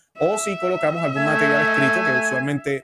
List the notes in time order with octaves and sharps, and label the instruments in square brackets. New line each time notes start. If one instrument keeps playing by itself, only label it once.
[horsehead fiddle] E5
[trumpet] A3 [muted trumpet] G#5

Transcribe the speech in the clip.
o si colocamos algún material escrito, que usualmente